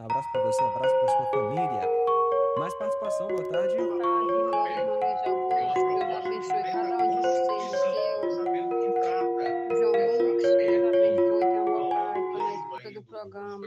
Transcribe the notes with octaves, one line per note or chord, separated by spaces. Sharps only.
A#5
C5
A#5
C5
G#5
G#4
F#5
A#4
C#6
C#5
C6
C#5
D#5
F#4
C5
F4
C#6
C#5
G#5
C5
F#5
F#4
F#5
F#4
F5
F#4
F#5
F4
F#5
C5
C6
C#5
D#5
F4
F#5
A#4
F#5
F4
F5
A#4
F5
F4
C#5
F4
C#5
F4
F#5
G#4
G#5
F#4
A#5